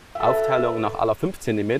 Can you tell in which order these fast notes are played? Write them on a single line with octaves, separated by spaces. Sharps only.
E5 A4 B4